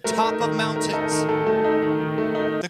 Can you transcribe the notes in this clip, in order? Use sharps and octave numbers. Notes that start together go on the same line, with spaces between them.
A3 A#4
D#4
D#3
D#3
A3 A#4
D#4 A4
D#3
D#3 A4
A3 A4
D#4
D#3
D#3
A3
D#4